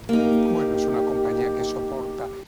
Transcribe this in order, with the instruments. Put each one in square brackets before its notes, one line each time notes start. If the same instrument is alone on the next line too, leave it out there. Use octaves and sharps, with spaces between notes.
[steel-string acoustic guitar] A#3 D#4 [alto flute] G4